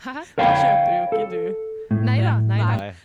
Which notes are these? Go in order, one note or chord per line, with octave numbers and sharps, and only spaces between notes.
A#4 C#5 F5 G5 A#5 B5
A4
A2